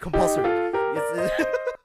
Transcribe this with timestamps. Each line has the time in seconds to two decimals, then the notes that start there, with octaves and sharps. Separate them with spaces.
0.13 D#4 G4
0.37 G4
0.44 F4 A4
0.73 G4 A#4
0.96 A#4 D5
1.18 C5 D#5
1.40 C5 D#5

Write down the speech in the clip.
Compulsory. It's, it's